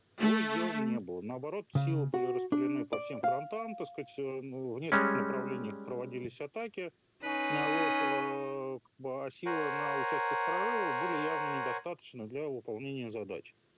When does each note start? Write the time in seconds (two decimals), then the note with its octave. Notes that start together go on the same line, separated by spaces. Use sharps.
0.21 A3
1.75 C#3
2.14 F#4
2.52 D4
2.93 D5
3.24 F5
4.92 G3 G#3 C#4
7.23 C#4 D#4 B4
9.46 A#4 C5 C#5 F#5 G#5 A#5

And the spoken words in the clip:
его сделано не было. Наоборот, силы были распылены по всем фронтам, так сказать, э, ну, в нескольких направлениях проводились атаки. А вот, э, а силы на участках прорыва были явно недостаточны для выполнения задач.